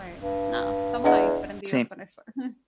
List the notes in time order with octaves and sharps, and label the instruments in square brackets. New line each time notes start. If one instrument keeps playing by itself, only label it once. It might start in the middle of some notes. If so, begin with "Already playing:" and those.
[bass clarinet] G2
[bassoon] E2 [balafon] D4 D#5 F#5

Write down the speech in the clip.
Eh, nada, estamos ahí prendidos con eso.